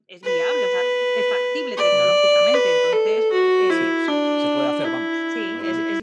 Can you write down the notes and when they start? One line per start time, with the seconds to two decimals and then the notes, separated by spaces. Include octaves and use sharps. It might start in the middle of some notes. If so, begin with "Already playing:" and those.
0.23 B4
1.77 D5
2.54 B4
2.92 A4
3.32 F#4
3.70 E4
4.08 D4
4.85 E4
5.62 E4